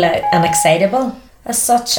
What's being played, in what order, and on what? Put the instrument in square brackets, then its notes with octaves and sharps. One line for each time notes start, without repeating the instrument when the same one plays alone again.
[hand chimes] G#5